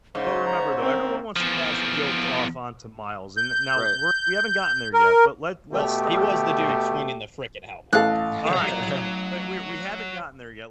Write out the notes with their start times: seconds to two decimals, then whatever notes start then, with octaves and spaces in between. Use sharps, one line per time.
0.15 G#2 C#3 C5
0.46 A#5
0.79 C4 A#4
1.36 E2 F3
3.37 G6
4.94 A#4
5.71 B2 A3 G4
7.93 A1 A4 F5 F#6
8.53 F#3 A#5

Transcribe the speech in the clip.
But remember, though, everyone wants to pass guilt off onto Myles, and now Right. we're, we haven't gotten there yet. But let let's start. he was the beginning. dude swinging the frickin' helmet. All right, but we we haven't gotten there yet.